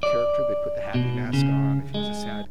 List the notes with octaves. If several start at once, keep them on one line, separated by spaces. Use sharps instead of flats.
D5
B2
C#3
G#3